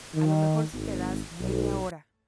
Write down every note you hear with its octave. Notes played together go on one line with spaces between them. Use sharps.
D#3
G#1
B1